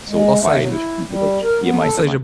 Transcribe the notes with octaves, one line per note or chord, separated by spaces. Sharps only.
G#3
A3
F#3
E4
G3
A#4
B3
A4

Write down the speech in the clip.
Sou o Ou pai seja- dos comentadores. E a mãe Ou seja, também.